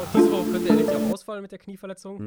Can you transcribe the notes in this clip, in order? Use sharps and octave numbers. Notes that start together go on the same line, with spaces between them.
A3 D4 F4 A4
A3 D4 A4 A#4
D5